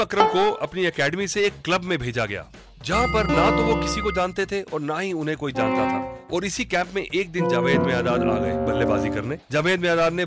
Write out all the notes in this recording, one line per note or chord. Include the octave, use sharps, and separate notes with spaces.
A4
C2 D#3 F3 D#6 C7
D4 B4
F#3 C4
F3 B4
F#2
D#2 B2
D4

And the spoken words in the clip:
अक्रम को अपनी अकेडमी से एक क्लब में भेजा गया। जहाँ पर ना तो वो किसी को जानते थे और ना ही उन्हें कोई जानता था। और इसी कैंप में एक दिन जावेद मियादाद आ गए बल्लेबाजी करने। जावेद मियादाद ने